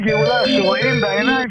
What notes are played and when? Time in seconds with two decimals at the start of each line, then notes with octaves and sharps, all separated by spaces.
0.08 D3 D5
0.26 C5
0.44 A3 C4 D5
0.63 C5
0.82 D3 A#4
1.18 A3 C4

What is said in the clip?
גאולה, שרואים בעיניים